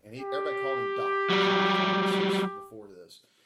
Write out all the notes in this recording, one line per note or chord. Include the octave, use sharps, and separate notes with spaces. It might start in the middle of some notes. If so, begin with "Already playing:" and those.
G4
F#3 G3